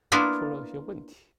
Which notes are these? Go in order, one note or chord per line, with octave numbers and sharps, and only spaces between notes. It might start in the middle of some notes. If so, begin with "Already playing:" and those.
A#3 B3 D4 E4 F4